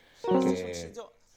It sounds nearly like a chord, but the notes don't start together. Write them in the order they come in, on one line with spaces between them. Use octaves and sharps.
A#4 F#4 F#3 C4